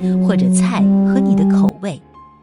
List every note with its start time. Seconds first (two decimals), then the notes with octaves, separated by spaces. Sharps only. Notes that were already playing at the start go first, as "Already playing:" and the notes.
Already playing: F#3
0.78 G3